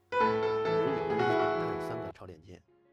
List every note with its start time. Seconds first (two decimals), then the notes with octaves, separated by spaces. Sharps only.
0.12 B4
0.20 A2 A4
0.43 A4
0.65 E3 A4
0.87 G#4
1.10 A2 G#4
1.19 F#4
1.29 E4
1.39 F#4
1.55 E3